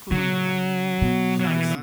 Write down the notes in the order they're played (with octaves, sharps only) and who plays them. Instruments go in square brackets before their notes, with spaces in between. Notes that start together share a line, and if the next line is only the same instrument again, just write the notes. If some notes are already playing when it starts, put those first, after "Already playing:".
[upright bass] C#3 [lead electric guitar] F#3
[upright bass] B2
[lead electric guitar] F#3
E3